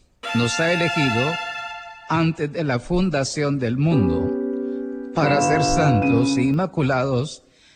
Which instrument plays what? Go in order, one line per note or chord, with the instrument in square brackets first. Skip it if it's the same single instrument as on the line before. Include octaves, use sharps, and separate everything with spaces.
[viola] F5 A5
[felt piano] B3 C#4 G4
G1 E7
C#3 D#7